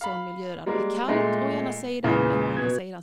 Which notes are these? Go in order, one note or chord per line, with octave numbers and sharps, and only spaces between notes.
F5 B5
G3 G#3 A#3
A#2 G#3 A3
E2 A#2 C#3 E3
B2 G#6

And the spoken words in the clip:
sån miljö där det är kallt å ena sidan men å andra sidan